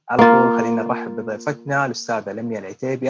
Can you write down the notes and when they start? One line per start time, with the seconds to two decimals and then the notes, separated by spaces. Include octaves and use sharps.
0.19 A#3 F4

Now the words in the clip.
على طول خلينا نرحب بضيفتنا الأستاذة لميا العتيبي.